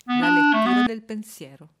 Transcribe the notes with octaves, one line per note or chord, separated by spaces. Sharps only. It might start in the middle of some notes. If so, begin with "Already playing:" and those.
B3
D4
A3
B3